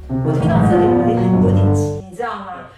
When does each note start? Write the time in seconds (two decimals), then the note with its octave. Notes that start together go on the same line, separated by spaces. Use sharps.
0.09 C3
0.25 D#3
0.40 A1
0.55 G#2
0.71 F3
0.86 B3
1.02 A#2
1.17 F#3
1.33 G1
1.47 G2
1.63 D3